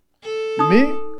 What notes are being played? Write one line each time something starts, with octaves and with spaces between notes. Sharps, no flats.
A4
D#4 D#6